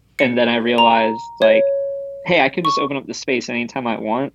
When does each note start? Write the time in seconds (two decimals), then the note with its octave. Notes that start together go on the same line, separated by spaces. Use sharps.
0.19 C#7
0.78 A#5
1.42 C#5
2.65 C#6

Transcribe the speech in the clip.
and then I realized like hey, I can just open up the space anytime I want.